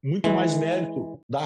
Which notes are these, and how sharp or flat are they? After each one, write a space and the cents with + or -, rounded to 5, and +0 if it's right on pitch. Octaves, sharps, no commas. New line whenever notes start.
E3 -10 G#3 +10